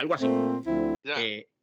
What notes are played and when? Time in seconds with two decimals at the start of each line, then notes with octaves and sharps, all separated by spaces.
0.20 A#2 A3 C4
0.66 D2 D3 F3 C4 E4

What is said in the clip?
algo así. Eh,